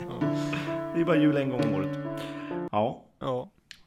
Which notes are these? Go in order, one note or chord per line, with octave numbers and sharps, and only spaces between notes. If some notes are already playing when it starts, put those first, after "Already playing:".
Already playing: F3
D3 E4
E4
C#4
D3 C#4
E4
F3